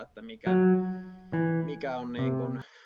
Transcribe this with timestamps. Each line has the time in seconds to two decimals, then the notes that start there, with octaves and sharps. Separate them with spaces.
0.47 F#3
1.33 E3
2.19 C3